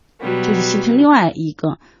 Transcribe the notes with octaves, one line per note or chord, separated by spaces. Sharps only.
B2 F#3 G3 B3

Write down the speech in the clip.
就是形成另外一个